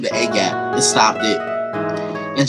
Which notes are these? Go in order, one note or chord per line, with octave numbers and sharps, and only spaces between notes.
A#2 G#3 E4
F#4
F#4
G#4
E5
E5 F#5
D#5
E5
G#2 E3 G#3 D#5
D#5
C#5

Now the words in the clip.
the A gap and stopped it and